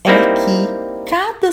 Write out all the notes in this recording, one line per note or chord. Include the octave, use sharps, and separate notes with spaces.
G3 A#3 C4 D#4 E4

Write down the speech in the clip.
é que cada